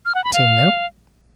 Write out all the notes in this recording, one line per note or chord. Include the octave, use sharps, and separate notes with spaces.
F6
F#5
B5
F5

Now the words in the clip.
sin dinero?